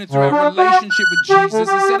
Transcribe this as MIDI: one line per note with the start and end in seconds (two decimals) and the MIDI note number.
0.12 0.28 49
0.31 0.48 62
0.58 0.79 66
0.91 1.20 90
1.30 1.45 67
1.53 1.62 57
1.67 1.96 67